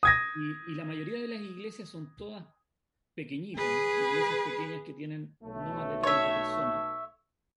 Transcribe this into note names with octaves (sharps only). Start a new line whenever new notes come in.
D#6 G#6 A#6
G#4 B4
B1 A3
C#5 E5